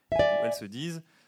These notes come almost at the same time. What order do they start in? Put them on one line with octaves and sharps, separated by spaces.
E5 G#5 D5